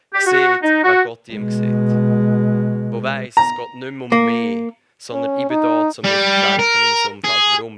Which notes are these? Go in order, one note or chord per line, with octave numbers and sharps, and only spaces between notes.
G4
F#4
D#4
F#4
B2 G#3
A#5
A#3
C#4
D#4
G3
A#4
G#4